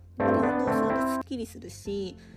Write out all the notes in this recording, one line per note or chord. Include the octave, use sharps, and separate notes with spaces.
G2 A3 C4
B3 D4
D3 A3 C4
C4 E4